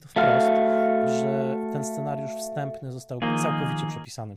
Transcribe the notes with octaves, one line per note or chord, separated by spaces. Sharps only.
A3 F#4 F5
D#3 F3 A#3 G#4 D#5